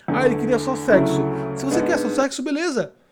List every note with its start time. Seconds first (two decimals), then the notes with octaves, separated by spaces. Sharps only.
0.08 E2 D3 A3
0.90 D2 C#3 F#3 A3 E4
1.71 G#2 G#3 B3 D4